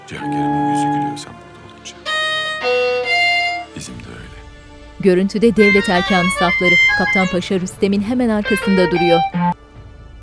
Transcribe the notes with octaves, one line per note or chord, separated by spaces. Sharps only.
D3 G#5
D#5
B3
F5
C5
A#4
G4
C#5
C#6
D5
C6
C6
G#5
C6
C#5
C5
A#4
G5
F3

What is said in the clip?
Cihangir'imin yüzü gülüyor olunca. Bizim de öyle. Görüntüde devlet erkanı safları Kaptan Paşa Rüstem'in hemen arkasında duruyor.